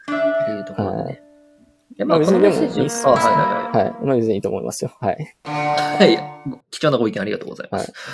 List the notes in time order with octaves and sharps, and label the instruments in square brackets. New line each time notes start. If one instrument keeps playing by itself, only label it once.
[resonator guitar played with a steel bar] D4 E5
[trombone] G#2
A#3
[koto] E4
[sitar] A#2 D3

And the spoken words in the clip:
ていうところでね。はい、まあ、別にでもいいっすよ、ね。はいはいはい。はい。まあ別にいいと思いますよ。はい。はい。貴重なご意見ありがとうございます。